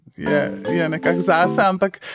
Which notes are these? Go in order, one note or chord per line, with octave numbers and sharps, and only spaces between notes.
G3 D4 A4 C5
C4 A4 C5
C4 A4 C5
D3 A3 E4 G4